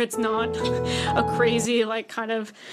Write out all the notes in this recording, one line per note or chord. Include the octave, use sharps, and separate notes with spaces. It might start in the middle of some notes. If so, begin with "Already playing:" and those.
A3 A4
E2
B2 B4
E2
A3 G#5
E2